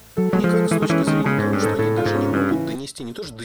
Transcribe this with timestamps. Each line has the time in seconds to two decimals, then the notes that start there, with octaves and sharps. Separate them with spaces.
0.17 F#3 A4
0.33 F#3 G#3
0.44 F3
0.53 A4
0.71 E3 G#3
0.82 D#3
0.89 E3 C#4
1.07 D#3 G#3
1.24 C#3 G#3
1.38 G#2
1.43 C#4
1.52 G2
1.62 G#2 A4
1.79 A2 A4
1.97 F4
2.05 G#2
2.14 C#4
2.33 G2 C#3
2.51 E3